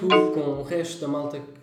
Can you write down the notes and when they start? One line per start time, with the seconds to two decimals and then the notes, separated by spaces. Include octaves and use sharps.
0.10 D#4 F#4 A4 D#5 F#5 C6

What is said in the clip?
tu com o resto da malta,